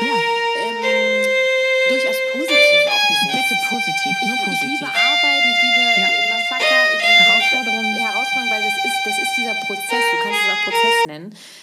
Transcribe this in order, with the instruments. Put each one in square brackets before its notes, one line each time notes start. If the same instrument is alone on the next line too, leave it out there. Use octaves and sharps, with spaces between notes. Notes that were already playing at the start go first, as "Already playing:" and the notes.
Already playing: [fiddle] A#4
C5
D5
G#5
G5
F5
D#5
F5
G5
A#4
G#4
A#4